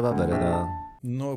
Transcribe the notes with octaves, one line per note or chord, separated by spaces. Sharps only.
D2
A#1
A5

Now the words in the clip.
bea bere, dar Nu,